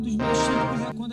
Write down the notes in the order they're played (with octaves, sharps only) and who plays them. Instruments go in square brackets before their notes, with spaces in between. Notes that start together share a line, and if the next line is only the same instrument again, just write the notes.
[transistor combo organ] C3 D#3 A#3